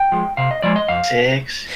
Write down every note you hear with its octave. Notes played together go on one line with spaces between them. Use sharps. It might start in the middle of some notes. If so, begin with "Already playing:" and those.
Already playing: G5
F3 G#3
C3 F5
D#5
F3 G#3 D5
D#5
F2 F5